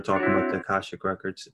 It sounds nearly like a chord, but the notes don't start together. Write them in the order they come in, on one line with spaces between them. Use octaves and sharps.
D4 C#5 F#4 E4 C4